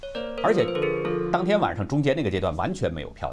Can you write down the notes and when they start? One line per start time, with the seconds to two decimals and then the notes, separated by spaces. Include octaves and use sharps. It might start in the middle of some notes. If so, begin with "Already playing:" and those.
0.03 C#5
0.15 A#3 C5 D5
0.38 A#4 C5
0.45 F3
0.60 B4
0.68 C5
0.74 D3 A4 B4
0.82 G#4 A#4
1.05 F3 A4